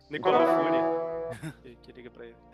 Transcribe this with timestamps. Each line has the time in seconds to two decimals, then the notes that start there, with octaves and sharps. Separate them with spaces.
0.25 F#3
0.32 B3
0.39 E4
0.46 E3